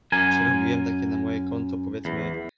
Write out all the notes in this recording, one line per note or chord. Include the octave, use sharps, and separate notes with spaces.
F#2 A#4 G#5
E2